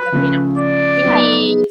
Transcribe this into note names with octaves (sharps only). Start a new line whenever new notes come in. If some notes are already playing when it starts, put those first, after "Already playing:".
Already playing: B4
C#3 F3 A3 C#4
D5
F#3 B3 D#4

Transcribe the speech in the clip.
catena. Quindi ecco.